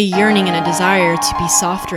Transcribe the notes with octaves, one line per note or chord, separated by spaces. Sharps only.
G2 D#3 G#3 F5 G#5
D#5 G5
F5 G#5
G5 A#5
G#5 C6
A#5 C#6
G#5 C6
G#5 C6
G#5 C6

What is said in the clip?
yearning and a desire to be softer